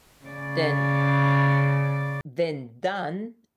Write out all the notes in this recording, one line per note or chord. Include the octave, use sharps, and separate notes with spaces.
C#3 D5